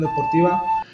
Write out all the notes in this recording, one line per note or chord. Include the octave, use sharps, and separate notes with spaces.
A5